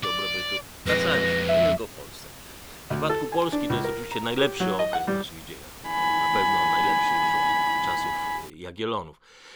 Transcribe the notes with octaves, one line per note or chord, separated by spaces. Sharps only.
D5
F2 G#3 B4 A#6
E5
D2
A4
G#5
D4
C#2
A#4
A#5
G4
F#3
D#5
F#5
G3
G#5 B5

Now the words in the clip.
dobrobytu na całym świecie, nie tylko w Polsce. W przypadku Polski to jest oczywiście najlepszy okres w naszych dziejach, na pewno najlepszy już od czasów Jagiellonów.